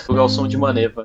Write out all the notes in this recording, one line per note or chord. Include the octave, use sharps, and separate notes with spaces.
G#2 C4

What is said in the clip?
O Galção de Maneva.